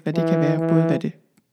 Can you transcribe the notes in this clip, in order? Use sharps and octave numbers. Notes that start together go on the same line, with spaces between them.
E3
E3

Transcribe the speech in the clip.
hvad det kan være, både hvad det